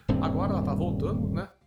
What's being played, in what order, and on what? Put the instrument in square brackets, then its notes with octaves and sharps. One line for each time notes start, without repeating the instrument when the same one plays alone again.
[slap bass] D#1 D2 G2 C4